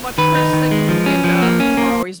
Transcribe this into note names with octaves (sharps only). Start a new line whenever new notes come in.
D#3 B4
D#4
D#3
G#3
F3
C#4
F3
A#3
C#4
A#3